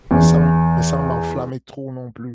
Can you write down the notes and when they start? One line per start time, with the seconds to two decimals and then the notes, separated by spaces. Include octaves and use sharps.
0.11 E2